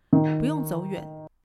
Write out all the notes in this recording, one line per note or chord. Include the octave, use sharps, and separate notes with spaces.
D#3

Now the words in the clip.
不用走远。